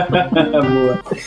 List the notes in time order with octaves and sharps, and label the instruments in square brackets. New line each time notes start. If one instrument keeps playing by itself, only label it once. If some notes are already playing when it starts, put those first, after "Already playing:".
Already playing: [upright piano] F4
[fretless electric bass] C3
A#3 D4
[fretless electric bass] C3 [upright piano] G4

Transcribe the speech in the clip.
Boa.